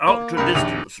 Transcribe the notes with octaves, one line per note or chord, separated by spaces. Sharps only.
A#3
C2 G2 A#4 B5
A#1 D#2 F7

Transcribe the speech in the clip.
ultra distance